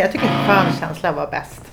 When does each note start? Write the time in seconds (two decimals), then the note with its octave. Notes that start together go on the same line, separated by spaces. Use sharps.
0.17 A2 C#3